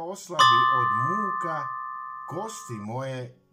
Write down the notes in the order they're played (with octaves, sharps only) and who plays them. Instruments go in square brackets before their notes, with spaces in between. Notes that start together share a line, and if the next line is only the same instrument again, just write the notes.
[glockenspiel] C6 D6 D#6 A6